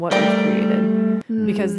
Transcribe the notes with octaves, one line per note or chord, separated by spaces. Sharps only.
G3 A3 A#4 D5 G5